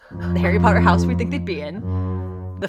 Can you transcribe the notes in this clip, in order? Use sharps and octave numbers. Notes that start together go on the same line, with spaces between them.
F2
F#2